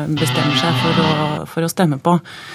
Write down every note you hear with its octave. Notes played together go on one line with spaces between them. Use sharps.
B2
C3
C3
B2
G2
F#2
G2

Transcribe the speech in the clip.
bestemmer seg for å, for å, stemme på.